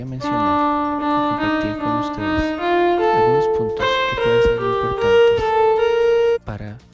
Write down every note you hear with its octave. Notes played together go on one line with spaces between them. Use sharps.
D4
D4
D#4
D4
D#4
F4
A4
C5
A#4
G4
A#4
A4
A#4